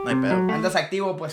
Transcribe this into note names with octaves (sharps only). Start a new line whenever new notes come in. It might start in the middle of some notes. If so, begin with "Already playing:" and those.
Already playing: G4
C3
F#3
A3